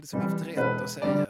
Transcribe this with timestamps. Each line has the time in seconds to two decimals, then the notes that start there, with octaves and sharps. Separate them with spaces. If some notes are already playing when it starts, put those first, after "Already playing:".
0.13 E3 G3 C4
0.57 E1 B4
1.02 D3 G3 D5